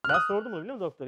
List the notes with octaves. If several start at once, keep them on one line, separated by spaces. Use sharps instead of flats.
D#6 F6 F#6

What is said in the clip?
Ben sordum bunu biliyor musun doktor?